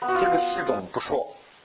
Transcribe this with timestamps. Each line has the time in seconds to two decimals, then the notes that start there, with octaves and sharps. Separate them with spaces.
0.02 B3
0.08 F#4
0.15 F4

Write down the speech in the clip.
这个四种不说。